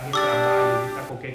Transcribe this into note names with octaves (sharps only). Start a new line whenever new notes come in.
D4 G4 D6 E6 A6